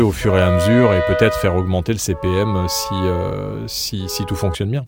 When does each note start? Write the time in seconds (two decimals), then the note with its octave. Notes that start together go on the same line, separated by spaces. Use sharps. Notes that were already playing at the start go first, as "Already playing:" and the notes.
0.23 B4 D#5
2.12 A4 C#5
4.01 G#4 B4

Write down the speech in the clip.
au fur et à mesure et peut-être faire augmenter le CPM si, euh, si, si tout fonctionne bien.